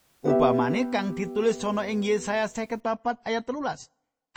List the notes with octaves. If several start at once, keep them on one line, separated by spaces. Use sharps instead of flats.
B3 G4 E5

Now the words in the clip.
Upamane kang ditulis ana ing Yesaya 54 ayat 13.